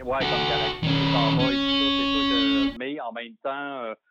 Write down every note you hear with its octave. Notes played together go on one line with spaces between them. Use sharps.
F#4 A4
D#3 C#4
C#4